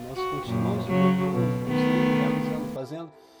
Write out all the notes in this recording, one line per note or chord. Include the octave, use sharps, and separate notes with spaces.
F#4
F#2 A#2
C#3 F#3
B2
D#3 A3 B3